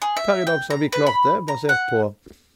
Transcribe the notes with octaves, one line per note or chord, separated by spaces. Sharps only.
G#4
E5
G5
A#5
B4
B5
A#5
F#5